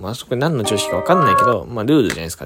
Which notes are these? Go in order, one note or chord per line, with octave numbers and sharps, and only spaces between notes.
D#4 G4
C#5 D5 B6
C#5 F5 D#6 E6
C3 F6 G#6
C5 D#5 F6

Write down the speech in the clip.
まあそこ何の常識かわかんないけど、まあルールじゃないですか。